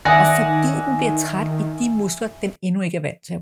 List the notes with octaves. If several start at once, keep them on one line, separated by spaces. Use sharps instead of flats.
D#3 D5 E5 F#5 G#5 D#6 A#6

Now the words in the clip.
og fordi den bliver træt i de muskler, den endnu ikke er vant til at